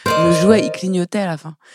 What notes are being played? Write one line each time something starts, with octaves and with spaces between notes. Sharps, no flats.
A#4 C5 D5 D#5